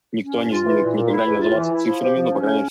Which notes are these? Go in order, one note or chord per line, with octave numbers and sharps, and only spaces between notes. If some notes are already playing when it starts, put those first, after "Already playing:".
C#4
G2
F4
E3
A#2
A#2
E4
E2
F4
E3
E4
F3
G4
F3
C#4
C#3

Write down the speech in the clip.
Никто не, никогда не назывался цифрами, ну, по крайней мере,